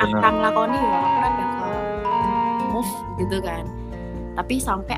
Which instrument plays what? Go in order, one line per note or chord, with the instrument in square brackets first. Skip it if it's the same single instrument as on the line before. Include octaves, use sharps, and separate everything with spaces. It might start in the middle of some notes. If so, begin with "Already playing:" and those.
Already playing: [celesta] A#5
[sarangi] D#4
[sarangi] C#4 [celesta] B5
[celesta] A#5
G#5
A#5
[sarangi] B3 [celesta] G#5
[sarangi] G#3
[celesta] B5
[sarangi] A#3 [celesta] A#5
[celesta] A#5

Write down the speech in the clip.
aku benar. kan nglakoni ya aku ora bakal move gitu kan tapi sampai